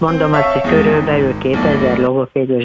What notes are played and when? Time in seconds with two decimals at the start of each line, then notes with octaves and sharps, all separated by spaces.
0.08 C4 C5
0.33 C#5 E5 F5 A5 C#6
0.64 E2 G#3 D#6
0.84 G#1 D#3
1.53 B1 A2 A3 D5